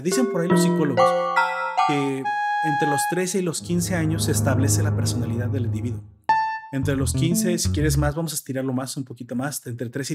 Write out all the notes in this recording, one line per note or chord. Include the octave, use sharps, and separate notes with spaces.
G4
F3 F4
C5 F#5 G5 C#6 D6
A5 A#5 E6 F6 B6
F#5 G5 A5 D6
G#5
D#2 G#2
A5
G1
E1
C3
A3
F#2
C#2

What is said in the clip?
Dicen por ahí los psicólogos que entre los 13 y los 15 años se establece la personalidad del individuo. Entre los 15, si quieres más, vamos a estirarlo más, un poquito más, entre 13